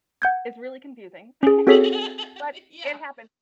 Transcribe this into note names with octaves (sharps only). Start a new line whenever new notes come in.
F#5 G6 G#6
C#4 G#4
C4 F#4 G#4 A4 C#5 B6